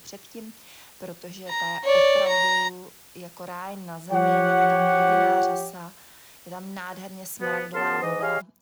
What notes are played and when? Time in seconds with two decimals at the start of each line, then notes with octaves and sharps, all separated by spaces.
1.48 A#5
1.84 C#5 D5
2.27 A#5
4.12 F3 G4 C#5 F#5
7.40 B2 F3 B3
7.74 F#2 C#3 B3 A#4 A5 C6
8.02 G#2 E3 D#5
8.21 G4 G#4 C#5 D#5 F5